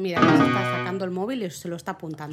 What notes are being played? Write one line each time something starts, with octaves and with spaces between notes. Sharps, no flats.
B2
E3
D#3
C#3
B2